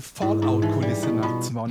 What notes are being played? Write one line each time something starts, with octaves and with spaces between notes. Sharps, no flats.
G#2 E4
G#2 E4
E3 D#4
G3 D4
B2 E4
B2 F4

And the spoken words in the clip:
Fallout-Kulisse nachzubauen?